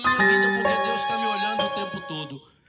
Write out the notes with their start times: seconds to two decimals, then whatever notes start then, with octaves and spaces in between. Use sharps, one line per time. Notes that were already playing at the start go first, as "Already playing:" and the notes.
0.04 C6 D#6 A6
0.18 G3 G#5 A6 A#6
0.65 C#5 G#5
1.59 C#5 G7